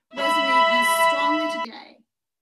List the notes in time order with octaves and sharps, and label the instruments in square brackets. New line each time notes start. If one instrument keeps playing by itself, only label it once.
[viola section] E5 B5